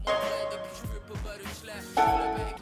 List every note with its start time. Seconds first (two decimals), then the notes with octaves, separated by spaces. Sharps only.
0.07 C#5 D#5 C6
1.97 E4 A4 F#5 G#5